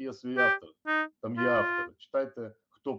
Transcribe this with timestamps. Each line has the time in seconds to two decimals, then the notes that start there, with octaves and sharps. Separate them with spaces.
0.38 G4
0.87 D#4
1.37 F4